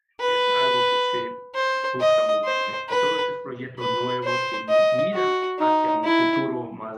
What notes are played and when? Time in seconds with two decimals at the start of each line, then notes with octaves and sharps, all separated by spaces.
0.20 B4
1.55 C5
2.00 D#5
2.44 C5
2.89 B4
3.79 B4
4.24 C5
4.69 D#5
5.14 F#4
5.59 D#4
6.04 E4